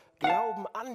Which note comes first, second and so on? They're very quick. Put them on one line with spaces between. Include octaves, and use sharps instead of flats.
F#5 F5 A5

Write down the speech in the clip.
Glauben an